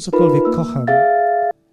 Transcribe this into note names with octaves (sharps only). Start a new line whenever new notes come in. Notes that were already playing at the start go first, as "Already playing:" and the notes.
D#4 F4 A#4 B4 B5
A#3 E6
G#4 E5 F5 A6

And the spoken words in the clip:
cokolwiek kocham,